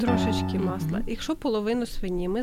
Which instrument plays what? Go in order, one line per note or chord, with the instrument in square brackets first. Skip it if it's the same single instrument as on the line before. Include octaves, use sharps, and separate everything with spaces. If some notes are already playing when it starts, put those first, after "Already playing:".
[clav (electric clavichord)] F#2 A5